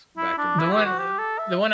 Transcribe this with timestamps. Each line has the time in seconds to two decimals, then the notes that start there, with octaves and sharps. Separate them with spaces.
0.18 E4
0.38 D4
0.59 E4
0.73 G4
0.86 F#4
0.99 G4
1.19 A4
1.39 E5